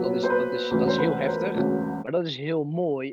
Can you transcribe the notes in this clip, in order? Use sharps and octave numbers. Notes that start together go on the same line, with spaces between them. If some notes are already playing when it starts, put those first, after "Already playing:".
Already playing: B1 A#2 F#3 B4
C5
B4
E1 D2 C#3 B4
C5
B4
A#4 C5
E1 D2 C#3